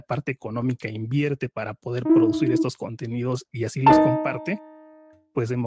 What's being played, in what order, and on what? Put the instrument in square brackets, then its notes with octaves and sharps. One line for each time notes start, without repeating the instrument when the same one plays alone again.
[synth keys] D#4 E4
[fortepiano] D#4 A5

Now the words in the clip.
parte económica invierte para poder producir estos contenidos y así los comparte, pues se me